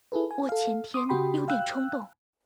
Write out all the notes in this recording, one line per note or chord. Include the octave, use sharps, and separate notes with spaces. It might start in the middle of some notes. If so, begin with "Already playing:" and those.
E4 G#4 A4 B4
G#5
A4 F5
C6 D6 D#6
C#3 F#4 G4 G5 B5 C6
F5 G5 E6 F#6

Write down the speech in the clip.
我前天有点冲动。